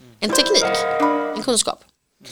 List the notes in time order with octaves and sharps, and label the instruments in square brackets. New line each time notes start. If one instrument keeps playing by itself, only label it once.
[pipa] G3 C5 [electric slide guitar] E4
[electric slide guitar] A#4 F5 F#5 [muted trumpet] D#5
[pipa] D4 B5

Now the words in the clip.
en teknik, en kunskap.